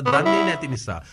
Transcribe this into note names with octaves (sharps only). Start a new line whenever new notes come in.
B3
C#4
D3
E4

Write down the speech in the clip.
දන්නේ නැති නිසා.